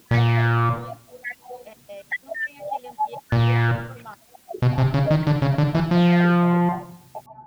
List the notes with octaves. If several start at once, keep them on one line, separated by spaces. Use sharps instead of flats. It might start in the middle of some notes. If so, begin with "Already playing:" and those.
A#2
A#2
B2
C3
C#3
D#3
D3
C#3
D3
E3
F3